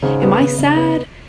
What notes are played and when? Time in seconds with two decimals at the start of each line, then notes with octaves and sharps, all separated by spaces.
0.02 G#2 C#3
0.22 B3
0.40 C#3
0.58 C#3
0.77 B3